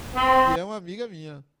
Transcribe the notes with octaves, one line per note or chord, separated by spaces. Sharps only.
C4